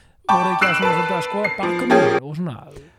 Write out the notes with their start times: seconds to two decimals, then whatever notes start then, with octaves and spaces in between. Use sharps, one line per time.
0.29 G5 A5 B5 C#6 D6
0.61 E6 F#6 C7 D7 E7 F#7
0.82 B4 A5
1.44 C7
1.63 F3
1.90 F3 A#3 C#4 G4 G#4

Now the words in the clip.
voru ekki að svona að skoða bakgrunnin og svona,